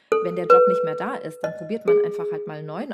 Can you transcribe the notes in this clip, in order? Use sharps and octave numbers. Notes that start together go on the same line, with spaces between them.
A4
B4
D#5
G#4